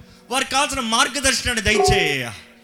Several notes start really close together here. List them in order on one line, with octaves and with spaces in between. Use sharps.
G#4 G4 F#5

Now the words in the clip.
వారికి కావాల్సిన మార్గదర్శనాన్ని దయచేయ్యా